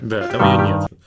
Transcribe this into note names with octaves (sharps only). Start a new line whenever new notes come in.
F4
G4
G2 D#3 G3 A3 A4
G3 G4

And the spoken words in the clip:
Да, там ее нет.